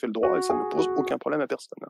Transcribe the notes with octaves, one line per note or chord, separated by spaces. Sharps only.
F#4
G#4
F#4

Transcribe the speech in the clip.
fait le droit et ça ne pose aucun problème à personne.